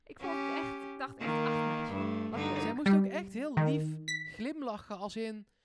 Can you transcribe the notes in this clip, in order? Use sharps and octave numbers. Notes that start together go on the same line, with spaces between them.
C#4 G4
D#3 A#3
G2 A3
G2 D3 D#4
G3
D#3
B6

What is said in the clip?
Ik vond het echt, ik dacht echt, ach meisje, wat leuk. Zij moest ook echt heel lief glimlachen als in...